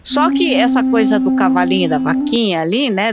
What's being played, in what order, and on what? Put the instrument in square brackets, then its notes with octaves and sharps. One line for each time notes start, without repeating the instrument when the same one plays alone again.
[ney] C4
C#4
C4
C#4
C4
D4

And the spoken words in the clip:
Só que essa coisa do cavalinho da vaquinha ali, né?